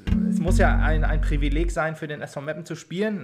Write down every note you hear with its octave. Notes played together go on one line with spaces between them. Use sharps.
F#3 A3
F#1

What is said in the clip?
es muss ja ein, ein Privileg sein, für den SV Meppen zu spielen.